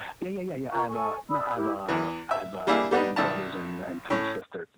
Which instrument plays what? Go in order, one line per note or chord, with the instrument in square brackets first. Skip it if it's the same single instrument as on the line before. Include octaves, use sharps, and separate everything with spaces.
[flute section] F4 A#4 A#5 C#6
A4 G#5 C#6
D5 B5 D#6 E6
E4 G4 A#4
[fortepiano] E2 E3
E5
G3 A#3 D4 E4 G#4
G3 B3 D4 D#4
B1 D#3 D4 E4 A5
A2 C#4